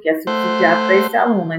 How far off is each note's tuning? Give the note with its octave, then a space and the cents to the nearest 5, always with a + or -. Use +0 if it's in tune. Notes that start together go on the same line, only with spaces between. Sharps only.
A3 +0 C5 +0 F#5 +15